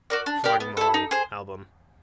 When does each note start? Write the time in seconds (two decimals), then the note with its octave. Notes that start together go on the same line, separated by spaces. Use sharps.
0.10 F#4 A#4 D5
0.26 D4
0.44 G4 A#4 D5
0.60 B3
0.77 E4 A4
0.94 D#4
1.11 G#4 C5